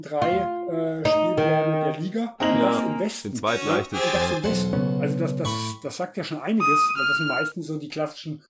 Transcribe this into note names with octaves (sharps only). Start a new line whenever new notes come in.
F4
D#4
D#3
A#3 C4 D#4 G#4 A#4 A#5 F#7
C#4 F#4
G4 G#4 C5 E5 G#5 A6
B1 E2 C5 F#5
C#3 B3 C#4
A2 B5 C#6
D#6
F6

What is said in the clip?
3 ja. äh, Spielpläne der Liga und das im Westen. Den zweitleichtesten. und das im Westen. Also das, das, das sagt ja schon einiges, weil das sind meistens so die klassischen